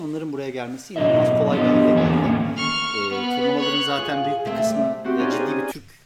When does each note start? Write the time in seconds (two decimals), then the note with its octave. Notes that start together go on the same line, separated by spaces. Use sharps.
0.96 B2 F#3 E4 F#4 D#5 E5
1.51 F3 B3 D4 G4 A4 D#5
1.95 E2 D3 A#3 C4 G#5
2.23 D#3 A3 A#3 C#4
2.57 C#6 F6
3.10 B3
3.59 C#5 F#6
3.98 F4 G#4
4.24 G#4
4.46 A3 C4
4.67 G3
5.04 C4 F#4 G4
5.19 C#4 D#4 F4 C5 D5 G#5
5.33 G#4
5.45 D#6